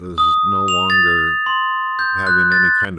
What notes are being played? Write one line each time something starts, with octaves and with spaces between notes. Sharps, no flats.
D#6
F7
A6
C6
G6
F#6
A6